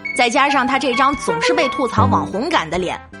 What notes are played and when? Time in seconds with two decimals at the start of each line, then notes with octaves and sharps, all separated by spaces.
0.05 C#7
0.49 G#5
0.93 C#6
1.29 A#4
1.43 B4
1.62 C#6
1.98 G2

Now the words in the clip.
再加上他这张总是被吐槽网红感的脸，